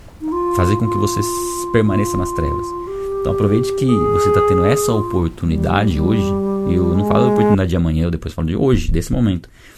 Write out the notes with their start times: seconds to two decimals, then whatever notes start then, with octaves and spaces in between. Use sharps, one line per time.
0.21 D#4
0.32 F4
0.83 F4
1.85 F4
2.87 G4
3.89 G#4
4.91 F4
5.42 G3
5.93 G3
6.95 G#3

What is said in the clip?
Fazer com que você permaneça nas trevas. Então aproveite que você está tendo essa oportunidade hoje. Eu não falo da oportunidade de amanhã, eu depois falo de hoje, desse momento.